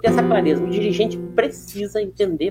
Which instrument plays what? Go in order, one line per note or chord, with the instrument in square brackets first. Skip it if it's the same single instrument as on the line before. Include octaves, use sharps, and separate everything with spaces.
[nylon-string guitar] F3 B3 F#4 G4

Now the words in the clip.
ter essa clareza. O dirigente precisa entender